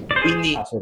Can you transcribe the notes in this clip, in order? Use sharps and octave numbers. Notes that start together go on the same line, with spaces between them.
D5
C5
G#4